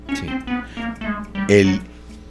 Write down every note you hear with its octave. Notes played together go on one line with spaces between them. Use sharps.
C#4
C4
B3
A#3
A3
G#3
G3
F#3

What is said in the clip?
Sí. El,